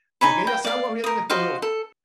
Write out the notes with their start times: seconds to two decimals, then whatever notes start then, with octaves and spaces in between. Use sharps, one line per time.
0.21 D#4 C#5 G#5 B5
0.47 G5
0.65 D5 F5
1.04 A#4 D#6
1.30 F#4 C5 D#5 F5
1.62 A4